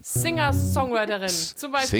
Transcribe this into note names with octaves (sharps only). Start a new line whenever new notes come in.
B2
F#2